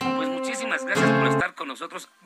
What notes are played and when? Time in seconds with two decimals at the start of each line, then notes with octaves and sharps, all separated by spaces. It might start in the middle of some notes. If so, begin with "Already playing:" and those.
0.01 C4
0.95 C#3 A3 C4 G#4 C5 C#5